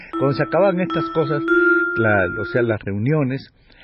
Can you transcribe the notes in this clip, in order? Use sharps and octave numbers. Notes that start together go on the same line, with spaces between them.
E4
E4
F4